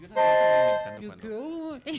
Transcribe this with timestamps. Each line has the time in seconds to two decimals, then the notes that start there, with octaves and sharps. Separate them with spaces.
0.16 C5 D#5 A5